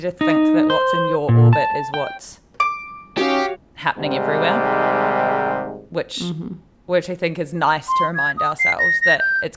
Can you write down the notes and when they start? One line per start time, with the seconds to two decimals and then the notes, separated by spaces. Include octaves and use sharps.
0.21 D#4
0.70 C5
1.29 A#2
1.53 A5
1.94 G5
2.60 D6
3.18 C#4 D#4 F#4 G4 C#5 F5
3.95 G#2 C3 D#3 G3 G#3
7.88 C6
8.15 G#6
8.37 D#6
8.59 C7
8.79 A#6
9.01 A#6
9.19 G6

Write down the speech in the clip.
to think that what's in your orbit is what's happening everywhere, which mm-hmm. which I think is nice to remind ourselves that it's